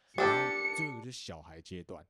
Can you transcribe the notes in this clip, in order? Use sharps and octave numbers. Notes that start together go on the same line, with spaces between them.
D4 G4 A4 C#7